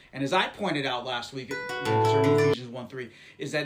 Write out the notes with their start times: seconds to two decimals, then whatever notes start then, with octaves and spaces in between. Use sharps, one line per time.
1.51 B4
1.69 F#4
1.85 A2
2.05 E4
2.24 D3
2.38 D5